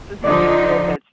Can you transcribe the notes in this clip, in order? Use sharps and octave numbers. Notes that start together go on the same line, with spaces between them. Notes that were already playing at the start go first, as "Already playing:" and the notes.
D3 F3 D#4 D5